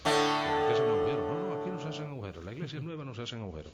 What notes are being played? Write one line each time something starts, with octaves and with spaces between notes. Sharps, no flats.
A2 D3 A3